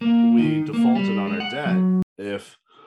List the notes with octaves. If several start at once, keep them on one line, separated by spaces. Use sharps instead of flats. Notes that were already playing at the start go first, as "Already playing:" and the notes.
A#3
D#3
A#3
G3
G#3
F#5
F#3